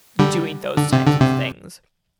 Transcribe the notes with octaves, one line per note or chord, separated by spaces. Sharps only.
D3 G3
D3
C3
D3
C3